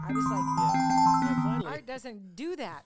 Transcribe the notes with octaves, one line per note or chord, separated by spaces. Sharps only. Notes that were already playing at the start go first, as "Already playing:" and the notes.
Already playing: D#3
C4
D#6
D#3 C6
B5
D#3
B5
E3 A5
G5
C4
A5
C4 G5
A5
E3 C6
E6
B3
D#3